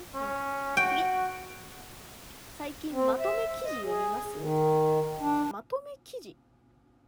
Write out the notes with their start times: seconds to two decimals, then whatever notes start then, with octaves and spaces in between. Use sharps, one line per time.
0.15 C#4
0.77 F#4 G5
2.92 C4
3.19 E5
3.65 D#5
3.84 G#4
4.39 D#3
5.20 D4